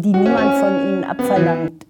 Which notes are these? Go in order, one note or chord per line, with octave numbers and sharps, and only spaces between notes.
F#4
C#4
C#4
B3
E3